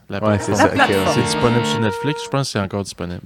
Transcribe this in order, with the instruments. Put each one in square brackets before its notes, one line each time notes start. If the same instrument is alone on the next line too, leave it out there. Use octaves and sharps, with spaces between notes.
[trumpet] A#4
[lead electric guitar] A3 D4 [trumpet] A#4